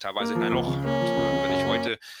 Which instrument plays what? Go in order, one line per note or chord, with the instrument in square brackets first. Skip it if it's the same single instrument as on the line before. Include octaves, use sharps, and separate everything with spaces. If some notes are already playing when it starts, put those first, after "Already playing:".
[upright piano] A#3
F3
C#2
C#3
[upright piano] A#3 [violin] C#4
[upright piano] F3
C#2
C#3
F#2
A#3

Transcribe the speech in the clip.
teilweise in ein Loch. Und wenn ich heute